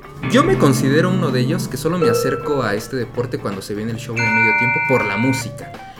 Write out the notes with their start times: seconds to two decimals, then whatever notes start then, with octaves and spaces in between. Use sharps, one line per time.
0.23 C3 D#3 G3 A3
2.02 A#4
4.17 A#5 F#6 C7 D7 E7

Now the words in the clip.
yo me considero uno de ellos que solo me acerco a este deporte cuando se viene el show de medio tiempo por la música.